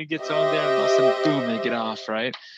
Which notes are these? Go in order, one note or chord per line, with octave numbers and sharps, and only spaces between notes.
G4 C5 D#5 E5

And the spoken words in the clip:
he gets on there, and all of a sudden, boom, they get off, right?